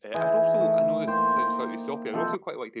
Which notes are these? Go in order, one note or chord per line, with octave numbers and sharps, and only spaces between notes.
E3 D#4 G#4
A3
A#3 C5 G5
A#5
C3 F3 D#4 A4